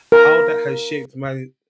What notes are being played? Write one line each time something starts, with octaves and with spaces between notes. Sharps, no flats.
A#4